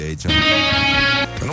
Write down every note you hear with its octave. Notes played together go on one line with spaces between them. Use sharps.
D#4
D#4
C#4
C#4
C#4